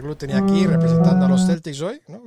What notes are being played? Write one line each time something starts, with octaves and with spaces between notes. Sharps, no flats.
G3
E3
F#3